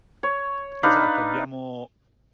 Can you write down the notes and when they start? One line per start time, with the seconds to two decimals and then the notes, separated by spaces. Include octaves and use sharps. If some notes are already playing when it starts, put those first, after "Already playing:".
0.23 C#5
0.83 D4 D#4 B4 F5